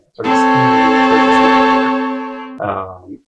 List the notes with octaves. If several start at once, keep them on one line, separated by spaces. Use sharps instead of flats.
C4 A4 C#5